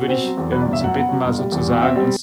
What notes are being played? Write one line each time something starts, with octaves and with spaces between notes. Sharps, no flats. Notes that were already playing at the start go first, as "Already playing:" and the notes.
Already playing: B2
C4 C5
F#3
E2
F#3 B4
D5
G1
E5
F#2 F#5
B3 F#5
F#3
G1
G3
E2
B2
C4 E5
G3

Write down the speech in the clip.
würde ich ähm, Sie bitten, mal sozusagen uns